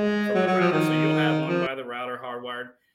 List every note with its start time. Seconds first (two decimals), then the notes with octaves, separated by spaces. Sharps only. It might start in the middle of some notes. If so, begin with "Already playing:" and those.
Already playing: G#3
0.35 F#3
0.47 F#3
0.60 F3
0.72 D#3
1.47 F3